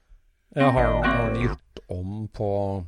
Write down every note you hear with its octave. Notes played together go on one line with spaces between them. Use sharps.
C4
G#1 D4 D#5
A#3 C4 F#4
G1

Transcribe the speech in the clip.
Ja, har, han, gjort om på